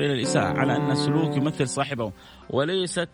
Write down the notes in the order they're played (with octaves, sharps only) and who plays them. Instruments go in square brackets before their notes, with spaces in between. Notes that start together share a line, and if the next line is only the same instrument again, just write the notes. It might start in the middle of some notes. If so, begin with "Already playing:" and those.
[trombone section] D3 [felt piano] F#3 C4